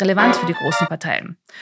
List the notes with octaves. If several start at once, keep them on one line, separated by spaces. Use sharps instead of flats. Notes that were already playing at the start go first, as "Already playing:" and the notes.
F#3 C#4 F4 G#4 B4 D5
B3
A5
D5 F5 A#5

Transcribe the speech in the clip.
relevant für die großen Parteien.